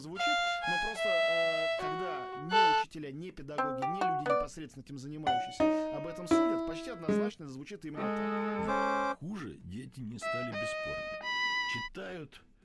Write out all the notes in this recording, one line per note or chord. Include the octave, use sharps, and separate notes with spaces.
F5
G#5
E5
F#4
A4 F#6
C4
G4
F#4
B3 D5
F#5
D#4
E4
G#3
G#3 A4 D#5
C#4 C5 D6
E5
D#5
B5